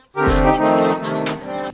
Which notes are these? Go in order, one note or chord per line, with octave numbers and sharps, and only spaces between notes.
D3 A3 C4 G4 A#4
D#4 G4
F2 D#3 A3 C4 D#4
C3 D#3 A3
D3 G3 C4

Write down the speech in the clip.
I don't give a damn. I don't give a damn.